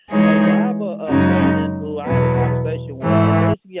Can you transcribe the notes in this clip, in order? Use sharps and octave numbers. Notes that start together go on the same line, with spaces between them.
E3 G#3 D#4 G#4 C#5
F#2 C#3 G#3 D#4 F#4
E2 B2 F#3 B3
G#2 E3 A3